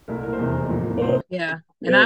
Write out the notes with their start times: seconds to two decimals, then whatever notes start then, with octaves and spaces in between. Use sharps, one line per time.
0.08 C2 A#2 A3 E4 A#4
0.23 A#4
0.33 C5
0.39 F1 E2 C3 A#4
0.70 A2 F3 A#3
1.02 C3 C5